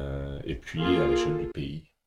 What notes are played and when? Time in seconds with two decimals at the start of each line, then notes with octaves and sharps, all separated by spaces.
0.78 A#3 F4 G#4 A4
1.10 A4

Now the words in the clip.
et puis à l'échelle du pays.